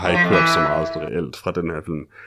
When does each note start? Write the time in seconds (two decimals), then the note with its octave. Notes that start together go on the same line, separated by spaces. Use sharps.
0.05 A2
0.14 F3
0.24 F2
0.33 E3